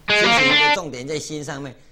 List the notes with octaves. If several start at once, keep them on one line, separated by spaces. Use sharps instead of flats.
G#3
A#3
C4
D4